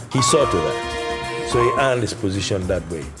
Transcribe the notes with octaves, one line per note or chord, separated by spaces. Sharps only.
C#6
F4 A#4 D#5 D6
C#6
C6